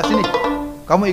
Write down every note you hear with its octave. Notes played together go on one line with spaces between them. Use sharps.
D4
C5
F4
B4
D4